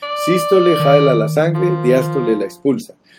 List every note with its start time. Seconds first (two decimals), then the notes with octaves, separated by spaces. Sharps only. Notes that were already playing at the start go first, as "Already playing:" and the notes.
0.03 D5
0.79 D#3
1.55 F3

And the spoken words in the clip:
Sístole jala la sangre, diástole la expulsa.